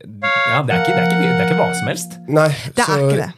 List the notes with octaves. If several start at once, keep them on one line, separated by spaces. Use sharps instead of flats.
C#5 F5
F3 A#3 A#4 F#5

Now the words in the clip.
Ja, det er, ikke, det, er ikke, det er ikke hva som helst. Nei, Det er ikke det.